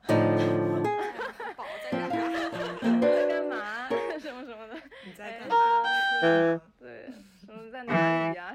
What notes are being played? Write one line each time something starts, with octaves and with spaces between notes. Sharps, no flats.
A2 D3 F3 D#4
G#4
F3 C4
E4 F5
F3 C#5
F3 A#3 C4
D4 F#4 B4 C5 D5
G#4 A#4 C#5
A#4
G5
E3
E3